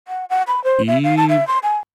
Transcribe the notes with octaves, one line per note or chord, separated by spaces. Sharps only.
F#5
F#5
B5
C5
E5
F5
A5
E5
C6
G#5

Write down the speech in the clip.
И